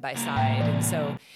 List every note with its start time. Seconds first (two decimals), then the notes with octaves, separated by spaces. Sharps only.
0.16 C2 A#3
0.36 A2 G5
0.60 E3 D5